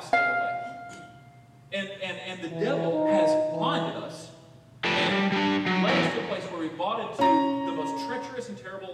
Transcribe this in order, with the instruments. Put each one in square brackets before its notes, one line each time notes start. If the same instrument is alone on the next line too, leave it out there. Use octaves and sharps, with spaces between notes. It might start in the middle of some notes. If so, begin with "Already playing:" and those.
[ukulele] F5
[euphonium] E3
D#4
E3
[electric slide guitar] D3 F3 A3 G4 B4 A5
G3
G3 D4
F#3
E3 F#3 B3 C#4 E4 A#4
[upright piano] C#4 A#5